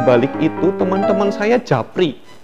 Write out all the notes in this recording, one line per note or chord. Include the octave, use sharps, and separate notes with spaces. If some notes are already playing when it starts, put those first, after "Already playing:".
Already playing: G2 D#5 G5
C#4
G#2
G3
G#2
G5
A#3 E5
C#4